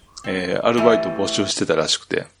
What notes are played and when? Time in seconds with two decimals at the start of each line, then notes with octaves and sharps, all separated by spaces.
0.24 C4
0.77 E3 G3 A3 D#5 E5 G#5